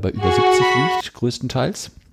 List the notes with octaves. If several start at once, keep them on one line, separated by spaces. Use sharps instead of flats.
F#4 G#4
B5